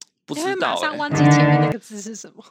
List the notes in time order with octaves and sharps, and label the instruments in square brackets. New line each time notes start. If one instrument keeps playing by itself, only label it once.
[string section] D3 [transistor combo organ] D#3